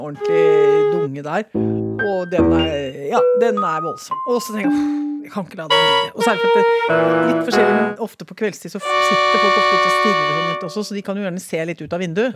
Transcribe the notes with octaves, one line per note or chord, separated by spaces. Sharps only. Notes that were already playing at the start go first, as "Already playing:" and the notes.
G#4
A1
G6
E2
F7
B4
D#6
C6
D4
A#4 C#5 B5
A#4
A#2 E3
B2 E3 G#3 F#4
F#4 D5